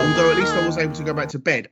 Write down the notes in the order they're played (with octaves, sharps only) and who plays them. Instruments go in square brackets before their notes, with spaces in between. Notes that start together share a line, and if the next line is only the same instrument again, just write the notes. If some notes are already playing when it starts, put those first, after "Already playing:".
Already playing: [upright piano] D#2 [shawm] G#4
[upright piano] A#3
[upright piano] D#3 [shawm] A#4
[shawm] G#4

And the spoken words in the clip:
Although at least I was able to go back to bed.